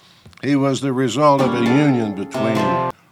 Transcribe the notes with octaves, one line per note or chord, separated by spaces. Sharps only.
G3 A#3 C#4
G#4 A4 F5
C3
F3 C5 D5 E5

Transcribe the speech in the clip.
he was the result of a union between